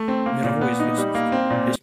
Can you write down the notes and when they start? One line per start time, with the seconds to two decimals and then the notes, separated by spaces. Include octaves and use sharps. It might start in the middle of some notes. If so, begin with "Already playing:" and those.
Already playing: A3
0.08 C4
0.26 A#3
0.44 A#2
0.61 B3
0.80 D#4
0.98 G3
1.15 A#3
1.32 C4
1.50 A#2